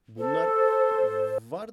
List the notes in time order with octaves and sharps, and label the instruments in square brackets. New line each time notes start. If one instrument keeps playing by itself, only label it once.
[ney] A4 [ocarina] C5